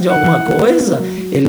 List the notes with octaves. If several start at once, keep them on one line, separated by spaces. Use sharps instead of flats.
D#3 F#5
E3
A#3
B3
A#3
F#3
F#3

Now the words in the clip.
de alguma coisa, ele